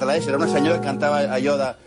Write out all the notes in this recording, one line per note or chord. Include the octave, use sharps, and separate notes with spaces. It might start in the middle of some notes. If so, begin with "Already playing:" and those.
Already playing: G#3
A#2 A#4
G#4
G#3 F#4 A#4
A#2
G#3
G#3
G#3